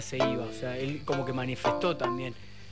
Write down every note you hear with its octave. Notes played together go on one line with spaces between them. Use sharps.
A3 E4 E5
F3
F3 D4 B5
F4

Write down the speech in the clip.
se iba, o sea, él como que manifestó también